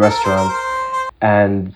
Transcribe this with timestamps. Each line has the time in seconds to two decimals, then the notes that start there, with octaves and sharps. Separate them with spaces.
0.01 A4
0.09 A#4
0.24 C5
0.37 A#4
0.49 C5
0.92 C5